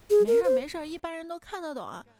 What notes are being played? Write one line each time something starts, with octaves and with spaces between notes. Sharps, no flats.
G#4
A#4
C5